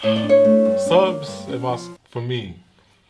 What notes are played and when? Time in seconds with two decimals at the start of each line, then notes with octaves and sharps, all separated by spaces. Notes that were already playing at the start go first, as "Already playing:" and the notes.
0.03 A2 C#5
0.16 D5
0.24 D4
0.29 C#5
0.45 A3
0.65 G2
0.86 D4
1.07 A#3
1.27 G2
1.48 C#4
1.69 F3